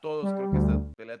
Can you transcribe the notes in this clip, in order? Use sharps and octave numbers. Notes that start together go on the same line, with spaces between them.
G3
D2